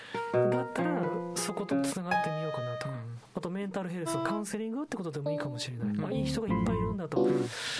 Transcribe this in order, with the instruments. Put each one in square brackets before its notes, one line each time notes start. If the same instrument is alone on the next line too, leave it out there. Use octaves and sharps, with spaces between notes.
[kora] A#4
B2
A#4
F3
B4
G#4
C#3
[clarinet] D#5 [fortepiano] G#5
[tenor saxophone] E4
[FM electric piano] D4
G#2
D2 C4
A1 F#2 A2 F3 B5 C6
G3 B3 C#4 D4 F4 F#4